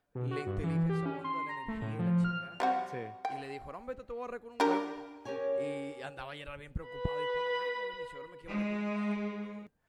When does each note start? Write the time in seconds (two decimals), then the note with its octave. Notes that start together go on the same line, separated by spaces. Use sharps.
0.15 B2
0.31 F#4
0.47 G2
0.64 E3
0.89 G4
1.06 C#4
1.24 C6
1.49 A#5
1.68 A3
1.82 A2
1.99 F3
2.24 F6
2.60 G3 C4 F#4
3.25 G5
4.60 D4 G4 A#4
5.25 C#4 G4 A#4 C#5 G#5
6.86 B4 B5
8.47 G#3